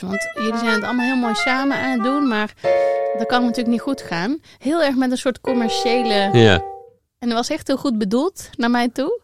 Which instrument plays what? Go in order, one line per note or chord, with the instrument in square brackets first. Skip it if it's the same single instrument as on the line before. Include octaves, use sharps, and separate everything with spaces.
[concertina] E5
D5
A#3
A#4
B4
A5
G#4
F5
C#5
E5
G4
E6
[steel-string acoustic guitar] F4 A4 A#4 C#5 D#5 F5
[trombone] G4 [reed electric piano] A#4 B4